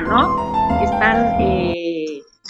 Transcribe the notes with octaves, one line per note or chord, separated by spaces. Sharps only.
E1 E2 C3 E3 C6
C6
A#5
A5
E1 E2 C3 E3 F5
G5
F5
E1 E2 C3 E3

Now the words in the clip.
¿no? Que están eh,